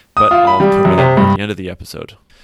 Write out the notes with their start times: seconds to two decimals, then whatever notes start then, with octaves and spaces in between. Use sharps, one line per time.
0.17 D#6
0.31 F4
0.47 B5
0.60 G3
0.85 F#2
0.98 C3
1.17 G2